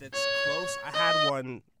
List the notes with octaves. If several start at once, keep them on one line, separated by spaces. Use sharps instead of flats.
C#5
D#5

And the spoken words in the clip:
that's close. I had one